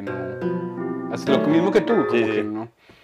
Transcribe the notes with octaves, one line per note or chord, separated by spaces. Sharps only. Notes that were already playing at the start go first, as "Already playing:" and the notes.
B2 C5
F3 F#3 B3
C4 E4 G4
D#3 F#3 G3 A3 C#4 C#5 G#5
A#2 A3 D#4 E4 D5
F#4 G#4 A#4 C5 D#6 A6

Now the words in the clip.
no, así, lo mismo que tú, como Sí, que sí. no.